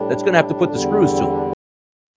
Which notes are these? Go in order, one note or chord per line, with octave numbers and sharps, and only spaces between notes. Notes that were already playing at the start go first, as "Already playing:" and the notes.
Already playing: A2 G3 D4
E2 D3 G3
C4
D4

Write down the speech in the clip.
that's going to have to put the screws to them.